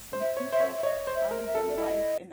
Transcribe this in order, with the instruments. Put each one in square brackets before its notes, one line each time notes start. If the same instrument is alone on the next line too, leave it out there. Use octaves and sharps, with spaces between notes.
[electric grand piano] C5
[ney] E5
[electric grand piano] C#5
[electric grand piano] C5 [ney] E5
[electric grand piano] C#5
[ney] E5
[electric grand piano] C#5 [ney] D#5
[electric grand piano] C5
[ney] E5
[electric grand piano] A#4
[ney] E5
[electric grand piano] A4
[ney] D5
[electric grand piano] E4 [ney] D#5